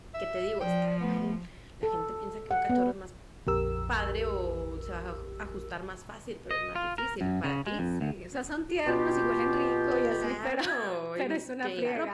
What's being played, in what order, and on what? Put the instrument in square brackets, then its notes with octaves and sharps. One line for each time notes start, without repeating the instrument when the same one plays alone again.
[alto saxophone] E5
[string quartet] F3 [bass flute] D5 [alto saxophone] G5
[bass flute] A3 [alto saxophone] B3
[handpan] A4
F#5
B3
[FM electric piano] A#1 F2 G4 A#4 E6
[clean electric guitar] D#5
F4
A#4
F#2
C#3
G#3
F2
D2
[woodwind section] B2 F4 G4